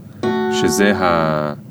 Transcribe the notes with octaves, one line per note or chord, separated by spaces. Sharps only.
A3 F#4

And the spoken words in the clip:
שזה